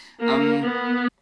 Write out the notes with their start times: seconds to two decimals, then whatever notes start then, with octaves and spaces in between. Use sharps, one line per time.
0.20 A#3
0.62 B3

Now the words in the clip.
Ähm,